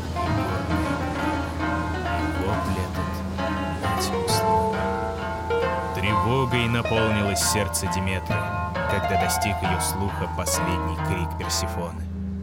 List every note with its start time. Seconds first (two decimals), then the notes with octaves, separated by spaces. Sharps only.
0.16 F4
0.26 F#2 C#3 D#4
0.37 C4
0.48 C#4
0.70 A#2 F3 D#4
0.85 C#4
1.00 C4
1.15 A#2 C#4
1.18 F3 D#4
1.33 C#4
1.59 A#2 F3 D#4
1.94 F#4
2.05 A#2 F3 F4
2.19 D#4
2.35 C#4
2.49 F#2 F3
2.94 F#2 F3
3.38 F#2 F3 C#4
3.47 D#4
3.56 C#4
3.83 F#2 F3 C4
3.98 F#4
4.13 A#4
4.28 A2 F3 A4
4.73 A2 F3 A#4
5.18 A2 F3
5.50 A#4
5.62 A2 F3 C5
6.06 A#2 F3 C5
6.51 A#2 F3
6.85 D#5
6.96 A#2 F3 C#5
7.11 D#5
7.26 F5
7.41 A#2 F3
7.86 A#2 F3
8.30 A#2 F3 D#5
8.75 A#2 F3 C#5
8.89 D#5
9.04 F5
9.14 F5
9.20 A#2 F3 F#5
9.42 F5
9.64 F2 D#3 F#5
10.08 F2 D#3
10.47 C#5
10.54 F2 D#3 D#5
10.98 F2 D#3
11.42 A2 F3